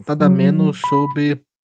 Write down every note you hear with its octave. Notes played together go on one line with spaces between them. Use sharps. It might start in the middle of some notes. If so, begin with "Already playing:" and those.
F#3
B5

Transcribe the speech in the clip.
nada menos sobre,